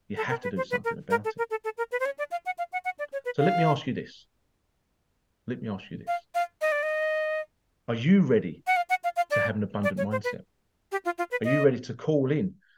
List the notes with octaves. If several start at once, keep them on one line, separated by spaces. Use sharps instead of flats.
A4
A#4
B4
C5
B4
A#4
A#4
A4
A#4
A4
A4
A#4
B4
C5
C#5
D5
F5
F#5
F5
F#5
F#5
D5
C#5
B4
F5
F5
F5
D#5
D5
D#5
F#5
F5
F#5
F5
F5
D5
D5
C#5
C5
B4
G4
F4
F4
B4
D#5